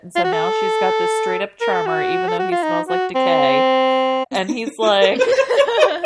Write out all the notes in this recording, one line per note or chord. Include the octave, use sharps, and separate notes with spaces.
F4
F#4
A4
A#4
A4
F#4
A4
F#4
F4
D#4
F#4
C4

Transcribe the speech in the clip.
And so now she's got this straight up charmer, even though he smells like decay. And he's like,